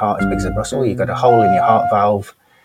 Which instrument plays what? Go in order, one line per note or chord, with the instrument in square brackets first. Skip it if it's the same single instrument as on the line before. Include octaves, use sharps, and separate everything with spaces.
[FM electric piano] G#1 G2 F5
B2
[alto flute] F5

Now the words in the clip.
heart as big as a Brussels. You've got a hole in your heart valve,